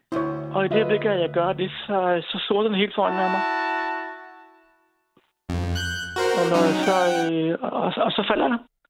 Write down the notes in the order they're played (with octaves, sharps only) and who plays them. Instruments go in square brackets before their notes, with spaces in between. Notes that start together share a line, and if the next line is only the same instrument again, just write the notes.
[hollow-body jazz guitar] D2 C5 [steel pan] E4 C#5
[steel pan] F4 [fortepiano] B4 D#5 E5
[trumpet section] E4 F#4 A5
[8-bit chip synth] F2
F#6 G6
F#4 A#4 C5
F#3 C#4 D#4
F#5 G5